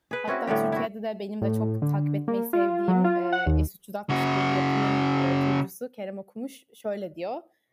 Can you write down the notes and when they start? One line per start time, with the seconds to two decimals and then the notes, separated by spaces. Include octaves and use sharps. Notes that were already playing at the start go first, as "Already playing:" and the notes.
0.11 G#4 B4
0.27 C4 C#4 E4 F#4
0.47 A2 D3 G3 G4
0.72 E4 F#4
1.42 A2
1.82 D3
2.28 A#3
2.53 F4
2.88 F#3
3.04 F4
3.32 F#5
3.46 D#2
4.09 C#3 F#4